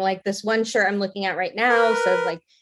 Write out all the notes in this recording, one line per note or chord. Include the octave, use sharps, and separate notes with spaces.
A#4 B4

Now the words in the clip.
Like this one shirt I'm looking at right now says like